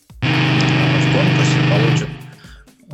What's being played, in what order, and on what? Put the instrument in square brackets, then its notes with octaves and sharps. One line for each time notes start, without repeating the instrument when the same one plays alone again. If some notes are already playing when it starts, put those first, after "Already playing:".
[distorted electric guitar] C3 D#3